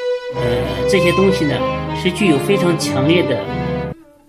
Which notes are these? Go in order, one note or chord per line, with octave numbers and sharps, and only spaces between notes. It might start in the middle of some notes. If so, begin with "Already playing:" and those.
Already playing: B4
C2 C3 D#3 B4
B4
D2 C3 D#3 C5
B4
D#2 D#3 G#3 C4
D#4
F2 D3 G#3 F4
C4
G2 D#3 G3 D4
D2 C3 F3 G#3 B3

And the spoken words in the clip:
呃，这些东西呢？是具有非常强烈的